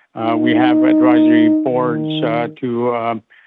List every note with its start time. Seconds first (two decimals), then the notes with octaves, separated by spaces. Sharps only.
0.20 D#4
1.70 D#3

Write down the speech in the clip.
we have advisory boards to um,